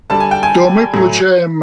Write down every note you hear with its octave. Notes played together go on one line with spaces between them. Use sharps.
D3 G3 A5
G#5
G5
G#5
A2 F#3